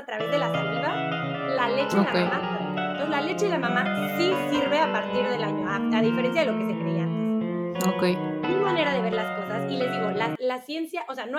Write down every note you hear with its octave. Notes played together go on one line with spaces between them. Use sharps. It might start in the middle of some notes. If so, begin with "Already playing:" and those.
E3 D5 E5
C#3 D#5 F5
F5
E3 E5 F#5
D#5 F5
C#3
D5 E5
G#3 A#4 C5
A4 B4
F3
G#4 A#4
F#3 G4 A4
G#4 A#4
D3
E5 F#5
G#3 D#5 F5
F3
G3 E5 F#5
D#5 F5
D3
F#5
D#5 F5
B3 B4 C#5
A#4 C5
G3
A4 B4
G#3 A4 B4
D#3
A#3
F3 A#4 C5
A3
E3
A3
F3
F#3 B4 C#5
D#3
B3 A4 B4
A4 B4
F#3
F#3 D#5 F5
C#3
F#3 E5 F#5
D#3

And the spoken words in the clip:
a través de la saliva, la leche de la mamá. Entonces, la leche de la mamá sí sirve a partir del año, a, diferencia de lo que se creía antes. Ok. Mi manera de ver las cosas, y les digo, la, la ciencia, o sea, no